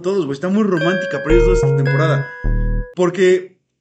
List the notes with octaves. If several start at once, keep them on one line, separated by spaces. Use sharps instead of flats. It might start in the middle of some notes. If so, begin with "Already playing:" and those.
C#5 G6
D#1 A#4
C#3
B4 G#6
D#1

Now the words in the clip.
todos, güey. Está muy romántica para ellos dos esta temporada. Porque